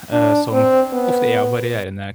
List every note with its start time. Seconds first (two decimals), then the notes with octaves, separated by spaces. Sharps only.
0.13 D4
0.53 C4
0.93 B3